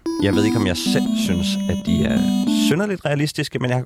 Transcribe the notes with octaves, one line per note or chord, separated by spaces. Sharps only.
E4
D4
B3 E4
G3 B3
A3
G3
A3
A3
G3 B3
A3 D4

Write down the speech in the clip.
jeg ved ikke, om jeg selv synes, at de er synderligt realistiske, men jeg kan